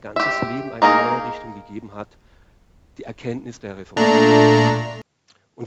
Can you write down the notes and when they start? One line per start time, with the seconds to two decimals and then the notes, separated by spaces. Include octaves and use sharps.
0.16 G4 E5
0.82 A#3 D#4 G#4 A#4
3.97 A#2 A3 D4 A#5